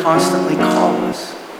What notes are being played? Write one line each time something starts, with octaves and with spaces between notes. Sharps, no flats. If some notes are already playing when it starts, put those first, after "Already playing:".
F#3 C#4 F4
F#3 A#3 D#4 F#4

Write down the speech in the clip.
constantly call us